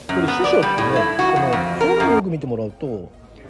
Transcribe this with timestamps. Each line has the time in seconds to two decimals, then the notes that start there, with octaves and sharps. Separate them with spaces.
0.09 F#2
0.28 B3
0.44 D5
0.63 G3
0.78 A2
0.96 E4
1.19 F#4
1.36 F2
1.53 F2
1.81 A#4
2.00 F#2